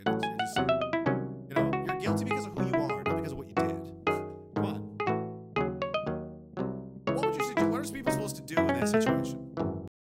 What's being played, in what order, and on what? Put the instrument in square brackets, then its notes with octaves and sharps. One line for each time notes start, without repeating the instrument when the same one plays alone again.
[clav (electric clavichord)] A1 A2 F#3 F#5
G#5
F#5
E2 C3 F#3 F#5
E5
D#5
E4
C2 C3 D#3 F#3 C#4
C#2 C#3 E3 E4
F#4
F#4
G#1 G#2 E3
G#4
C2 C3 F#3
E4
G#4
F#2 E3 G#4
F#2 E3 F#4
F#2 D#3 F#3 G#4
A1 G#2 D#3
G#4
A1 A2 E3 F#4
D#2 C#3 F#3 G#4
C#5
D#5
D#2 D#3 F#3
C2 C3 F#3
C#2 C#3 E3 C#5
A4
G#4
G#1 G#2 E3 E4
C#2 C3 F#3 D#4
F#2 E3 E4
C#4
G#3
A3
C#2 C3 E3 C4
G#1 F#2 E3